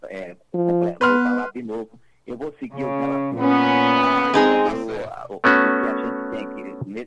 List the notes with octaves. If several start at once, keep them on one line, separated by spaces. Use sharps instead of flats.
F3
B3 B4 C6 F6
C#3
A#2 B3 C#4
G#3 C4 D#4 G#4
A3 B3 C#4 F#4